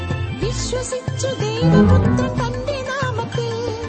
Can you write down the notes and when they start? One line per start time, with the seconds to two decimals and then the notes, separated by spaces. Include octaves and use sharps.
1.62 E3
1.72 G#3
1.82 F#2
1.92 G3
2.03 B2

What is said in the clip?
വിശ്വസിച്ചു ദൈവപുത്രൻ തന്റെ നാമത്തിൽ.